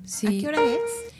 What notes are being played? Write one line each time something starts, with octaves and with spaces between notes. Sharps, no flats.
A#4